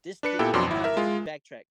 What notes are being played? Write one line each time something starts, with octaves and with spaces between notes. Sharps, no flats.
D4 B4 C#7
A#2 B3 E4 G4 A4 G5
F2 B2 F#3 D4 C6 D6
G#1 E4
A#4 E5
G#3 F4